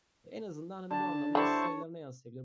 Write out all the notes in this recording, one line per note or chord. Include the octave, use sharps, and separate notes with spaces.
D3 A5
D3 G3 E4 C5 C#5 A5 C#6